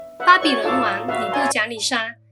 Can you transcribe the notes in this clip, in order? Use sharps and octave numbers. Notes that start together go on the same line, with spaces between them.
B4 E5 F#5
F#4 C#5 D5 C#6
D#4 F4 A4 F5 A5 D6
F#4 B4 E5 F5
C#5 D5 E5 G#5 A#5 C6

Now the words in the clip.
巴比伦王尼布甲尼撒